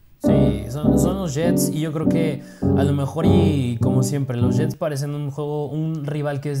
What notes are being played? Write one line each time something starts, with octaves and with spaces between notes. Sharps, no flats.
C#2 C#3 G3 B3 D4
C#2 C#3 G3 B3 D4
C#3 F#3 B3 D4
C#3 F#3 B3 D4
F#2 C#3 G3
F#2 C#3 G3
B2 G3 D4
B2 G3 D4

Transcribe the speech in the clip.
Sí, son, los Jets y yo creo que a lo mejor y como siempre, los Jets parecen un juego, un rival que es